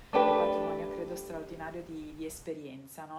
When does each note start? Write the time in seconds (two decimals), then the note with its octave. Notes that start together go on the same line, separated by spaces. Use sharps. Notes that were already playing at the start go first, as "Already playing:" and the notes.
0.13 A3 D4 G4 B4